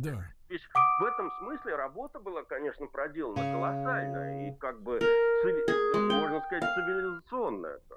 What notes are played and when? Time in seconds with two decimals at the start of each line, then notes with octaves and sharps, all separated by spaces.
0.75 F#5 D6 D#6 D7
3.36 C#3
5.01 A#4
5.68 G#4
5.94 G#3
6.10 G5
6.62 F5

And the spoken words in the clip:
Да. То есть в этом смысле работа была, конечно, проделана колоссальная и как бы, можно сказать, цивилизационная.